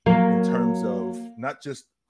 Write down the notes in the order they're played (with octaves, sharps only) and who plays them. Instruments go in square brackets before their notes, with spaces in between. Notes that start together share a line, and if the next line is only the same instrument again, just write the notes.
[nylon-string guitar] F#3 [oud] A#3